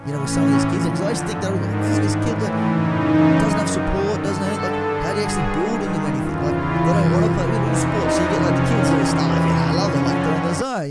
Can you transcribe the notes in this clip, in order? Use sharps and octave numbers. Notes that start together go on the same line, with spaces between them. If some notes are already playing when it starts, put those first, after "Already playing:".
Already playing: A2 E3 C#4
F2 D3
G#2 D#3 D4
D4
A2 E3
F#2 C#3 E3 D#4
F#2 D#3
G2 D3 A4
G2 D3 G#4
F#4
G2 D#3
E2 C#3 E3 F4
E4
F2 C3 E3
E2 C3 E3 D#4
D4
F2 C3 D#3 C#4
E2 C3 E3
F2 D3 C#4
F#2 D#3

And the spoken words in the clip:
You know, with some of these kids, because I just think they'll like, man, this kid like doesn't have support, doesn't have like how do you actually build in them anything? Like they don't want to play. We do sports, so you get like the kids that are the stars. Yeah, they love it. Like they're in their zone.